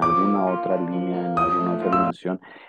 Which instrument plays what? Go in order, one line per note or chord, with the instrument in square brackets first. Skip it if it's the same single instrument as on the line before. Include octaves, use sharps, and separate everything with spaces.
[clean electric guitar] F3 [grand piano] D6
[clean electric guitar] A#3
F4
D4
F3
A#3
[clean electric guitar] F3 [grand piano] D#6
[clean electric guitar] A3
F4
[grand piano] E6